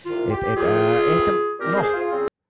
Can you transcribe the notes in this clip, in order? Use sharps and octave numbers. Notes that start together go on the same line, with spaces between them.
C2 C3 D#3 F4
G4
C2 A#2 F3 F4 G#4
C#2 C3 D#3
C2 A#2 G#3 C4 G4 A#4
G#4 C5
F4 G#4
C#3 G3 C4 F4